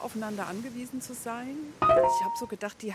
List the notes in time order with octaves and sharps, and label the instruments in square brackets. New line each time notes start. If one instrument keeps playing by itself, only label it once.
[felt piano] D#6
E5
C5
A#5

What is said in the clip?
aufeinander angewiesen zu sein. Ich habe so gedacht, die